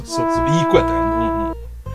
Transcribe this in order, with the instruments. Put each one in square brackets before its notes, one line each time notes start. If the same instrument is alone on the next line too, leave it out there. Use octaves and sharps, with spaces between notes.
[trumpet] E4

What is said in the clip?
そうそうそういい子やったからね